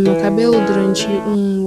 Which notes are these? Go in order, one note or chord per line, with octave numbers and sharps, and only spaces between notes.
E3
G#3 C#4
A3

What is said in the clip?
meu cabelo durante um